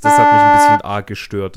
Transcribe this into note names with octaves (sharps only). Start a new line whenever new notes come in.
D4